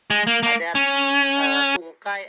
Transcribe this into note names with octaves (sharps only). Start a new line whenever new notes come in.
G#3
A#3
A#3
C#4